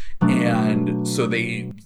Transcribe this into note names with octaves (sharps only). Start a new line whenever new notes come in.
B2 F#3 A3 D4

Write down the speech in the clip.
And so they